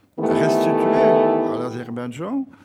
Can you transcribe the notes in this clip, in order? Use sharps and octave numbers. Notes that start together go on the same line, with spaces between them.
D#3 E3 A3 B3 E4 G4